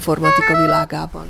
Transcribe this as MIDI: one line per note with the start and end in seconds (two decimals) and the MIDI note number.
0.24 0.38 73
0.41 0.53 69
0.54 0.65 76
0.67 0.81 76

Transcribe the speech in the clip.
informatika világában?